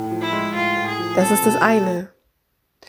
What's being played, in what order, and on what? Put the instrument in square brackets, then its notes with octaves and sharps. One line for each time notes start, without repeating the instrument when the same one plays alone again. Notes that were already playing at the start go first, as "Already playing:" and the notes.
Already playing: [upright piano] A2
F3
[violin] E4
[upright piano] G#3
[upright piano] A2 [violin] F4
[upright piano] A2
[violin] G#4
[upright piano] F3
[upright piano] C4 [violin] A4
[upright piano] B2
A3